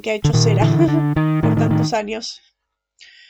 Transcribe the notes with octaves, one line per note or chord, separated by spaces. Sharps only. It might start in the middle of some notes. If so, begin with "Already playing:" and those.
D3
A#2 D#3
D3 E3
D3
D#3
A2 D#3
D#3
D#3